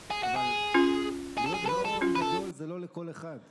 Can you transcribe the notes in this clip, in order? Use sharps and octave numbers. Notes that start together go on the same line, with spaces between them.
G#4
F#4
G#4
C#4 F4
G#4
A4
G#4
A4
B4
A4
C#4 F4
B4
A4